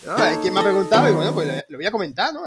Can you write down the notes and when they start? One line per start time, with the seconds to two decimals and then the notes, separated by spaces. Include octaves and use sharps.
0.17 A#3 D#4 A4 C#5
0.57 A4 D#5
0.94 D#3 F#3 B3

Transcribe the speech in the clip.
¿No? Hay quien me ha preguntado y bueno, pues lo voy a comentar, ¿no?